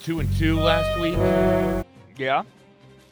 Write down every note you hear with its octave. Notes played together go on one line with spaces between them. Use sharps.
F#1
D#5
G1 E3 F#3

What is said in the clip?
two and two last week. Yeah,